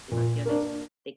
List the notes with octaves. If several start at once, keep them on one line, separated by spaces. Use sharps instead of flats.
A#2
A#3 D4